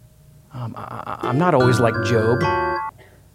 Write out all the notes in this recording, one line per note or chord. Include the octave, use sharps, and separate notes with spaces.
F4 G4 A4
F#2 A2 B3 E4 D6 F6 F#6
G2 F4 C#5 G6
D#2 F#4 A5 C#6 B6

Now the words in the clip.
Um, I, am not always like Job.